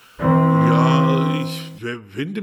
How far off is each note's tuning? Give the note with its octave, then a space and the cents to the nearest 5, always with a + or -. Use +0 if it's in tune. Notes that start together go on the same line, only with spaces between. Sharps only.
E3 -35 C4 +0